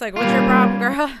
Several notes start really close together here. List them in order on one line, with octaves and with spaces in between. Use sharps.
F4 A#3 G3 C#4